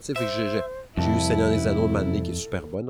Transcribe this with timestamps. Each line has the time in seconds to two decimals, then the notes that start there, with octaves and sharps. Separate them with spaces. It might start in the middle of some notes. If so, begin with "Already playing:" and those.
0.16 C5 E5
0.97 C2 F2 E4 A5
1.88 A4